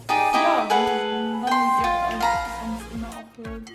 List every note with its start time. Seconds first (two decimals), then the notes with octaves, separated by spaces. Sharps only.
0.09 D#4 G4 G#4 D5
0.33 D#4 E4 G4 D#5
0.70 G#4 A4 B4 F#5
1.47 G5 C6
1.84 F4
2.20 F5 A#5 B5